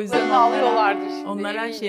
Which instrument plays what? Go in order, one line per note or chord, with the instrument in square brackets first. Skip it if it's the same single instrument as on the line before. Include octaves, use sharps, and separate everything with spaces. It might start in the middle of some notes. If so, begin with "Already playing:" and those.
[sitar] D4 [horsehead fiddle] F#4 F5